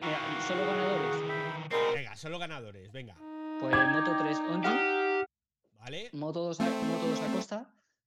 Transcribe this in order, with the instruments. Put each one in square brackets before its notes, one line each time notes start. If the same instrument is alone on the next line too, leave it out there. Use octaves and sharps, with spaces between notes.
[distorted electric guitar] D#3 E3 [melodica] F#4 F5 F#5
[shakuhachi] G#4
[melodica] E5 G5 B5
[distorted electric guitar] B2 C4 [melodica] G3 G#3 D#4 [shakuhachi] A#4
[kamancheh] D#4
[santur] D5 G5 [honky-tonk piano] G#6
[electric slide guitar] G4 [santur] F5 F#5 D#6
[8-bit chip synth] A3 C4